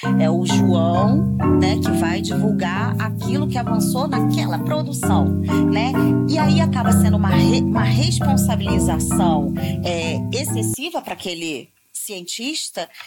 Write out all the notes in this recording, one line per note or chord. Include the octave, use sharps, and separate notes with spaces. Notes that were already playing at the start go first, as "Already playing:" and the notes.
C3 G3 C4
A2 G3 C4
E2 C3 G3
F#2 E3 B3 D4 F#4
F#3 A3 E4
D3 G3 C4 G4
A2 E3 A3
E2 B2 G3 C4 F#4
E3 G3 C4 E4
B2 A3 D4 A4
C3 F#3 B3
F#2 E3 G3 D4 G4
E3 B3 D4 G4
B2 F#3 B3 D4 G4
G2 D3 G3
F#2 E3 G3
D3 G3 B3 E4
E2 B2 A3
F#2 E3 G3
D2 C3 F#3 B3 E4
E3 G3 B3 E4
G2 D3 F#3
A2 F#3 B3
A2 F#3 A3 E4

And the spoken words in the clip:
É o João, né, que vai divulgar aquilo que avançou naquela produção, né? E aí acaba sendo uma, re, uma responsabilização é, excessiva para aquele cientista